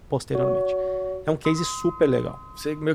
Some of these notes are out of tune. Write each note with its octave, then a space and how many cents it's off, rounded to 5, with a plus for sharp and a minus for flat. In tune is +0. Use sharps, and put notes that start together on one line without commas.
F#4 +0 C#5 +30
C6 -25 D#6 +35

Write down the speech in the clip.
posteriormente. É um case super legal. Você meio